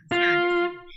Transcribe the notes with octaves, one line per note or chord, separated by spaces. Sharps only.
F4